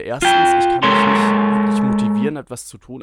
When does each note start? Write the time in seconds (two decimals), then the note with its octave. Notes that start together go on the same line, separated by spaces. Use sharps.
0.22 F4 G5
0.83 G#3 A4 A#4 C#5 C6